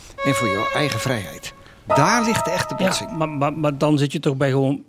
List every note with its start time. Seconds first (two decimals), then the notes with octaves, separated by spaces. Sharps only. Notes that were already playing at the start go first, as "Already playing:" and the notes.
0.19 C#5
1.90 D#5 E5 A5 A#5 D#6 E6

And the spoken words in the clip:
en voor jouw eigen vrijheid? Daar ligt de echte botsing. Ja, maar, maar, maar, dan zit je toch bij gewoon.